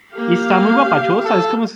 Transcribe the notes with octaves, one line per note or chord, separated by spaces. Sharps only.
A#3 G4 F5
A4